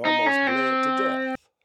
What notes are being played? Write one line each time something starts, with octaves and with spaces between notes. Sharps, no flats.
D#4
C#4
C4